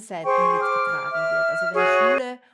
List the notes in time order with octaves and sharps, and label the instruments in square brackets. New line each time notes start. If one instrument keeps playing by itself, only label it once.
[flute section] G#4 C5 G5 C#6
D6 F6
E5 F6
F#4 G#4 C#5 C#6